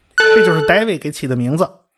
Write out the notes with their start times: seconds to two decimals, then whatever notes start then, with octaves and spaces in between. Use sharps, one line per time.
0.18 A4 F#6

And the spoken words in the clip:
这就是戴维给起的名字。